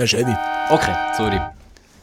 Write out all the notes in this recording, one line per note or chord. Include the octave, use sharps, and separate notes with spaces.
D#4 F#5 G5